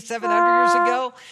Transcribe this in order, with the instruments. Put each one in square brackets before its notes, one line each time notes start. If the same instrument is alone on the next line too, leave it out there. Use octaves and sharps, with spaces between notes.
[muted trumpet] F4